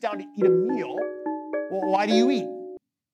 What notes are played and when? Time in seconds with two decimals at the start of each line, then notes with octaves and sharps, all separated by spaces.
0.13 D4
0.41 F#4 B4 D5
0.69 D#4
0.98 G#4 D5
1.26 D#4
1.53 G#4 D5
1.82 D#4
2.10 F#4 D5 F5
2.39 D4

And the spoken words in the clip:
down to eat a meal, well, why do you eat?